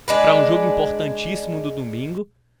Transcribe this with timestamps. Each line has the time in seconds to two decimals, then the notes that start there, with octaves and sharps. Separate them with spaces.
0.08 G#3 D4 B4